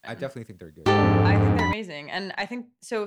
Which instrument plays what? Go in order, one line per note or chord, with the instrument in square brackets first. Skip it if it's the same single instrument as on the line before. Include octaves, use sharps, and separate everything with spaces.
[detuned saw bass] G#2 [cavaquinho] G4 A4
[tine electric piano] F2 D4
[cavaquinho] B5